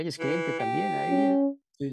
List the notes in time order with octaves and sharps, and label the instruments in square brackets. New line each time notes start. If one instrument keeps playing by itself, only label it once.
[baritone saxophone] E3
G4
[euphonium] C#4